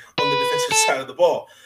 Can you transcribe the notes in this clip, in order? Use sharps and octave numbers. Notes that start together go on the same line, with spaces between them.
B4
A4